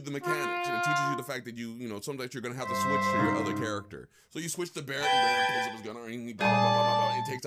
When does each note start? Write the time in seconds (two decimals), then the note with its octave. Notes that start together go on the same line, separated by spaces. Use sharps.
0.24 F4
2.60 G2 C5 E5
3.18 G#2 C#3 D#4
5.01 B4 G5 A5 G6 G#6
6.41 A#2 G3 G#4 D5 A5